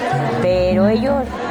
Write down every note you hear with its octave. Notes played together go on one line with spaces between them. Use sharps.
C#3
A#2 A#3
C2
A#2 G#3
C2 A3
C#2 A#3